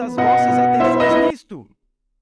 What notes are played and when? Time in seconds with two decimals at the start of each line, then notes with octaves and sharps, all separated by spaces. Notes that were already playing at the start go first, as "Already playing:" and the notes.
Already playing: B3
0.17 B2 D#5 F#5
0.48 B2
0.79 E4 C5 E5
1.00 B4 D#5
1.10 E4